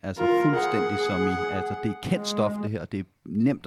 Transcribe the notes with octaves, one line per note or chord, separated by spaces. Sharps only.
F4 A#4
G#4 F#5
G#3